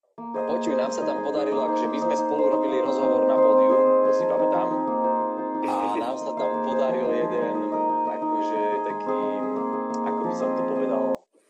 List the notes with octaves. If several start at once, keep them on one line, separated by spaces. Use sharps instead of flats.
A#3
G#4 C5 D#5
A#3
G#4 C5 D#5
G#3
D#4 G#4 D#5
G#3
D#4 G#4 D#5
A#3
D#4 C5
A#3
D#4 C5
D#4
C5 F5
D#4
C5 F5
C4
D#4 C5
C4
D#4 C5
C4
G#4 C5 D#5
C4
G#4 C5 D#5
F3
C4 D#4
F3
C4 D#4
A#3
F4 C5
A#3
F4 C5
D#4
A#4 D#5
D#4
A#4 D#5
A#3
G#4 C5 F5
A#3
G#4 C5 F5
F3
G#3 D#4
F3
G#3 D#4
D#4
A#4 D#5
D#4
A#4 D#5
D#4
G#4 D#5
D#4
G#4 D#5
G#3
C4 G#4
G#3
C4 G#4
A#3
G#4 F5
A#3
G#4 F5
F3
C4 G#4 D#5
F3
C4 G#4 D#5
A#3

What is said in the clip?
A počuj, nám sa tam podarilo, akože my sme spolu robili rozhovor na pódiu, to si pamätám. A nám sa tam podaril jeden, akože taký, ako by som to povedal,